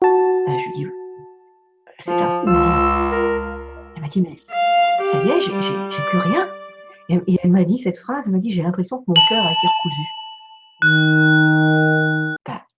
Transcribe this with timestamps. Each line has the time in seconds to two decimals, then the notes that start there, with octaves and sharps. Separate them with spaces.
0.02 F#4 A5
2.08 F3 F4
2.47 C#2 F4 E6
3.12 A#4
4.51 F5
5.02 G4
5.53 G3
5.92 D5
9.16 A5 F#7
10.82 D#3 F#6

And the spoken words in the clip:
Ben, Je lui dis, c'est à vous de me le dire. Elle m'a dit, mais ça y est, j'ai plus rien. Et, elle m'a dit cette phrase, elle m'a dit, j'ai l'impression que mon cœur a été recousu. Ben,